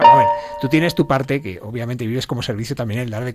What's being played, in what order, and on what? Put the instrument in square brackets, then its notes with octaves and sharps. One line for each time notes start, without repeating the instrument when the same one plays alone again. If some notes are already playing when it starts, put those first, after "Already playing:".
[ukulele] D5 A#5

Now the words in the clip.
A ver, tú tienes tu parte que obviamente vives como servicio también el dar de